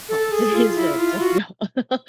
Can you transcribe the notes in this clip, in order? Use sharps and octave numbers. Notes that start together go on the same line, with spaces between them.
A4
G#4
F4
E4
F4
F#4